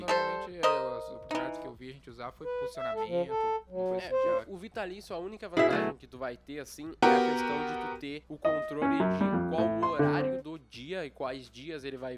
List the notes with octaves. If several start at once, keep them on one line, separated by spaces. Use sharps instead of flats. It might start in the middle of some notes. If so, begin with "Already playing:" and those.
G3 A4 C5
A#4 C5 D#5
E3 D#4
B4
E5
A4
F3
A4
F#3
C5
B2 E4 G#4 E5
F#3 A3 E4
B3 F#4 G4 A#4
D#5
C#4
F#2
G3
F2
A2
C6
D3
C4